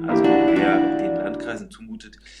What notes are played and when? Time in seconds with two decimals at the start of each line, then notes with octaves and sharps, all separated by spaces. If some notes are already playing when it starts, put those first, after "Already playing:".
Already playing: E3
0.09 A#3 E4 G4
0.24 D4 F#4
0.48 E4
0.56 E3 D4 F#4